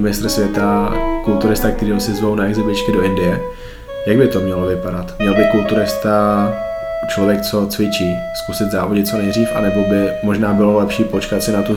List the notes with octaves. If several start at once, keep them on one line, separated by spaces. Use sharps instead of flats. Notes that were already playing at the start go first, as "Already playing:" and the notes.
D#4
C#4
D#4
G#4
A#4
E4
C#4
B3
B3
A#3
B3
G4
G#4
B4
C#5
D#5
E5
D#5
C#5
D#5
C#5
C#5
D#5
C#5
E5
E5
E5
D#5
E5
D#5
B4
C#5
D#5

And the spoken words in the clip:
mistr světa, kulturista, který ho si zvou na exibičky do Indie. Jak by to mělo vypadat? Měl by kulturista člověk, co cvičí, zkusit závodit co nejdřív, anebo by možná bylo lepší počkat si na tu